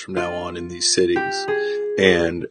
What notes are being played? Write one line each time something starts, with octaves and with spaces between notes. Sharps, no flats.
F4
G4
G#4